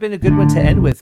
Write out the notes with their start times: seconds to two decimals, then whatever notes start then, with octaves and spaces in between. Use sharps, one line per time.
0.22 A2 D3
0.62 C2 F#2
0.75 C3